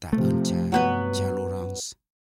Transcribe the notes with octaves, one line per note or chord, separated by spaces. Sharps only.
C3 F3 A3
G2 F#3 B3 B4